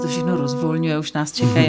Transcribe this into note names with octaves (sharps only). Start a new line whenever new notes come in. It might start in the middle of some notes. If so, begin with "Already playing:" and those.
Already playing: B3
B3